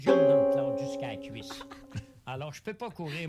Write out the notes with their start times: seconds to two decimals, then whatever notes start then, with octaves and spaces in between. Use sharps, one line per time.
0.06 C4 C#4 G4 G#4 C5 C#5